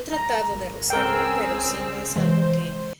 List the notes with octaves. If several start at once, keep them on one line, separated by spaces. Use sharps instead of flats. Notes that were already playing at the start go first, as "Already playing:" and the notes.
A#5
G#1
C#2 C4 G#4 A#4 G5 E6
C3 E3 G#3 C5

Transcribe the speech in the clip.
tratado de rezarlo, pero sí no es algo que,